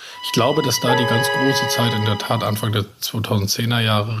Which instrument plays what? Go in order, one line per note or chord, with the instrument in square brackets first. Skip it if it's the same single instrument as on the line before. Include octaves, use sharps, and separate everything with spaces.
[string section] B5
[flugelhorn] G#4 [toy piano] A#4 G#5 A5 [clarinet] C#5